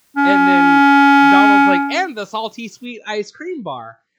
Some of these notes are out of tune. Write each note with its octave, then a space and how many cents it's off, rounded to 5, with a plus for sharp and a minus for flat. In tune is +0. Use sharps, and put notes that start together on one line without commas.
C#4 +20